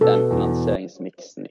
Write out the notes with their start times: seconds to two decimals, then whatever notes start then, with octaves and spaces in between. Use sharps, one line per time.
0.01 B2 A4
0.30 E2